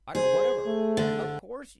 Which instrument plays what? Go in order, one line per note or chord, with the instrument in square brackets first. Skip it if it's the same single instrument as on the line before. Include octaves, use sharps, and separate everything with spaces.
[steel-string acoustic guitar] G#4 [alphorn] C5
[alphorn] A3
[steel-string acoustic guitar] D3